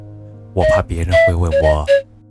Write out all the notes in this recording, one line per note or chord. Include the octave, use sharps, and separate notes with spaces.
D#5
E5
C#5
D#5
C#5